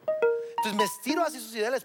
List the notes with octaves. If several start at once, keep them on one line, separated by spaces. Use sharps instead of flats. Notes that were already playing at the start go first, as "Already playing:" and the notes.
D#5
A#4
A#5
B5
D#4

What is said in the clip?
Entonces me estiro hacia sus ideales.